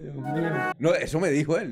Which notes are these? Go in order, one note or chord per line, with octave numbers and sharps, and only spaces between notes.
F3 G#3 D#4
F#5
A#4
G#4
F#4